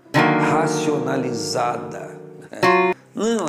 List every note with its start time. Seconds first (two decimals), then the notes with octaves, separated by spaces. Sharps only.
0.14 D3 D#3 F#3 A#3
2.63 F#3 F4